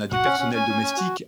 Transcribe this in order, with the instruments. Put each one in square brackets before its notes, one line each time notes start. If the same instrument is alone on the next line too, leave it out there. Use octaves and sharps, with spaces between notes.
[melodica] F#4 [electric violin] F#5
[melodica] C#4
C#4
[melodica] C#4 [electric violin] G#5
[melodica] C#4
C#4
F#4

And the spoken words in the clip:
a du personnel domestique